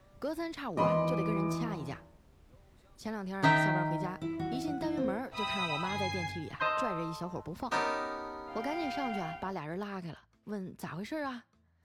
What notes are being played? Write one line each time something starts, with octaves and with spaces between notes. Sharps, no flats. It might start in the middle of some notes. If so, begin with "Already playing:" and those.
G#1 E2 E3 D#5 B5 C6 D6
D#3 D#4 E5 G5
E4
F#4
E5
F#5
E4
C4
E5 G5 B5 D#6 E6
G1 G#5 C7
A4 D#5 C6 G6
B3 C#4 D#4 G4 A4 A#4
F5 G5